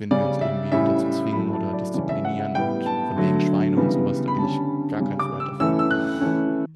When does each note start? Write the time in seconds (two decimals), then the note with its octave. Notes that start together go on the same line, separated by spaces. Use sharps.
0.11 C#3 G3 C#4 D5
0.41 E5
0.72 A2 G3 C#4 E5
1.33 A2 F#3 A3 B5
1.53 A5
1.73 D5
1.94 C#3 E3 G3 C#4 D5
2.09 E5
2.25 F#5
2.40 F#5
2.55 A2 G3 B3 G5
2.86 A5
3.16 D3 F#3 A3
3.77 C#3 E3 G3 B3
4.28 B5
4.38 D3 G3 C#4 A5
4.99 C#3 G3 C#4
5.19 D6
5.40 E6
5.60 E3 A3 C#4 E6
5.79 E6
5.91 F#6
6.21 E3 A3 C#4